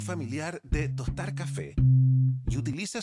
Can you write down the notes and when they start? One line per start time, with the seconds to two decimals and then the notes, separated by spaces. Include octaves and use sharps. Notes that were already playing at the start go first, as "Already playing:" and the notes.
Already playing: G#2
0.72 C3
1.08 C#3
1.78 C3
2.47 A#2